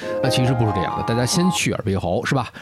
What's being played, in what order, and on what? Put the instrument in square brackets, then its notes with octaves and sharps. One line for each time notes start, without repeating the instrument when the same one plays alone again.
[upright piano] G#2 F3 G#3 D#4 C5
D#5 G5
F5 G#5
G#5 C6
A#5 D6
G#5
A#5
G#5 C6